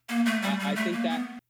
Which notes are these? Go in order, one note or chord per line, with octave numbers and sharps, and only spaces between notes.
A#3
A3
G3
G3
A3
A#3
B3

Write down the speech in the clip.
I think that